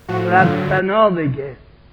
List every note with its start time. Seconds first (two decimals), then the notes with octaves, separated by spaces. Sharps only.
0.09 A2 F3 F#4
0.37 G2 D3 F#3 F4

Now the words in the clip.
ربنا بگه